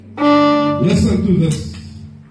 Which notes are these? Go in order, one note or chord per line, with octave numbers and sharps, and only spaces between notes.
D4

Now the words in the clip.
Listen to this.